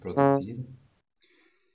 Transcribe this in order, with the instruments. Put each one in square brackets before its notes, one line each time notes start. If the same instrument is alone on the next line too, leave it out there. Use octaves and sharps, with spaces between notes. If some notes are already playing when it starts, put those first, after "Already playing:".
[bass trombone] C#3